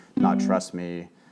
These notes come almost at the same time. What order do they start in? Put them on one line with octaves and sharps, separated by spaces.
C4 B3 G3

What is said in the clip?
not trust me,